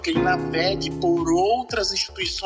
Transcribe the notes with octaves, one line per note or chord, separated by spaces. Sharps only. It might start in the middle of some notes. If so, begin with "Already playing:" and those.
B2 D#3 B3 C#4 F4 G#4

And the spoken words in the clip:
que ele navegue por outras instituições